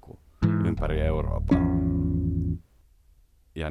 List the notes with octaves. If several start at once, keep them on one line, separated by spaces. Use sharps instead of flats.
G#2 E3
D1
G#1 E2 F3 C#4